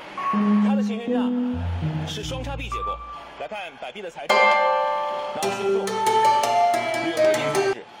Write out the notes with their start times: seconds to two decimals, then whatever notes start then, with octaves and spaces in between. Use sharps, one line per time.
0.18 C#6
0.33 G#3
1.07 B3
1.53 F2
1.82 D#3
2.22 A#1
2.72 D6
4.29 C5 D5 G5 A5
5.43 G3
5.87 A4
6.06 A4
6.25 D5
6.43 F5
6.74 E4
6.94 E4
7.17 D#4
7.34 D3
7.55 G4